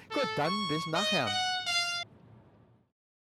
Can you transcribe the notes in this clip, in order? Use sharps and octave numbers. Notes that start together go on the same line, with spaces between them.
A4
C#6
D#5
F#5
F5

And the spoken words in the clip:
Gut, dann bis nachher.